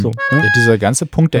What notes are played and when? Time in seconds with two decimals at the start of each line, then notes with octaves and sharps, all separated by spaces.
0.19 C#5
0.29 C#5
0.39 G#5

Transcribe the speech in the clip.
So, ne? Ja, dieser ganze Punkt Ja.